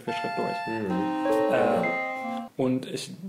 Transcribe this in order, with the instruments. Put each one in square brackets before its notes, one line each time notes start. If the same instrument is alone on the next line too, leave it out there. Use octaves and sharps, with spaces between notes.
[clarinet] F5 [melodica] A5
[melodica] C4 [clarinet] D#4
[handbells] A4 C#5
[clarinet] D#5 [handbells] C7
[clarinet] A#3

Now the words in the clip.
für Schritt durch. Mhm. Äh, Genau. und ich,